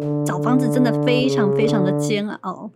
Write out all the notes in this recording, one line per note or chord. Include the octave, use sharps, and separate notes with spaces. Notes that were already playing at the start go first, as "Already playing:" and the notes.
Already playing: D3
D3
C#3
D3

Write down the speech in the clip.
找房子真的非常非常的煎熬。